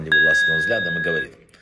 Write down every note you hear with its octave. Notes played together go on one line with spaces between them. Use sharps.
G#6